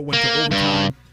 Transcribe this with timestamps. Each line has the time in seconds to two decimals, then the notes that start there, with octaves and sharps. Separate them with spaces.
0.13 A#3
0.51 G2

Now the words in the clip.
Went to overtime.